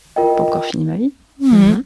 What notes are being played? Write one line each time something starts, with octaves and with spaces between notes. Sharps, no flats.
F4 A#4 D#5 G5